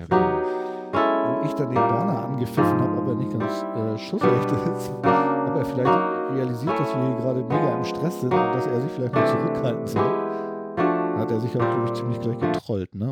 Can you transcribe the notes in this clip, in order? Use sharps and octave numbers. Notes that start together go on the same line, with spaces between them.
F#3 B3 D#4 G4
G#3 C#4 E4 A4
A#2 G3 A#3
G#2 F3 G#3
G3 C4 E4
B2 G3 B3 D4
C#3 F#3 A#3 D4
F#3 A#3 D#4 F#4
A3 C#4 E4
F3 G#3 B3
F#3 A#3 D#4
C3 E3 A3 D4
G#3 B3 E4 G4
F3 A3 D4 F#4
A#2 G3 C4
D3 F3 A3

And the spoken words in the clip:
Ja, genau. Wo ich dann den Bahner angepfiffen habe, ob er nicht ganz äh, schussecht ist, ob er vielleicht realisiert, dass wir hier gerade mega im Stress sind und dass er sich vielleicht mal zurückhalten soll. Da hat er sich auch, glaube ich, ziemlich gleich getrollt, ne?